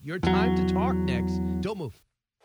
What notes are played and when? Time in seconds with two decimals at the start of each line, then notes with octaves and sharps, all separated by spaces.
0.23 E2 F#3